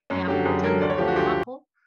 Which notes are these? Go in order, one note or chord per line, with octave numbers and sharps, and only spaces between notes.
F#2 C#4
D3 F#3 G4
F#2 G#4
D3 F#3 A#4
D2 D5
C#5
D3 F3 G4
F#4
D2 G4